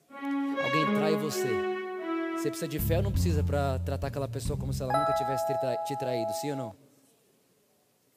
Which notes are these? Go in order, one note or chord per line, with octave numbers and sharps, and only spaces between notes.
C#4
C#5
G#3
F#4
E4
C#2 G#2
F2
A#2
C2 F2
E5 G#5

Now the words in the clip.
Alguém trai você. Você precisa de fé ou não precisa para tratar aquela pessoa como se ela nunca tivesse te traído, sim ou não?